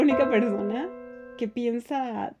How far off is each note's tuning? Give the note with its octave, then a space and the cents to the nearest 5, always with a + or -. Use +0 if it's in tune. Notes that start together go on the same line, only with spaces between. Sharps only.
B3 +0 C5 +5 E5 +0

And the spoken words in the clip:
única persona que piensa